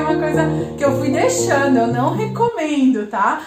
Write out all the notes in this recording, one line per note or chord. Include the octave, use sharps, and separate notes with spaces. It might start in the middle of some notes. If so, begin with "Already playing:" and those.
Already playing: D#2 D#3
F4
D#2
D#2
A#2 C5
F4
A#2 A#4
F4
C3
G3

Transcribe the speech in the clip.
uma coisa que eu fui deixando, eu não recomendo, tá?